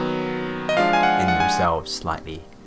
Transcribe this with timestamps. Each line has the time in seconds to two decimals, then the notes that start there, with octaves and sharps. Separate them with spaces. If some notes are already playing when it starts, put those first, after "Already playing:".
Already playing: D#3 F#3 B3
0.69 D#5
0.77 F3 G#3 D4 F4 F5
0.93 G#5
1.03 F#5
1.28 F#5
1.40 G#5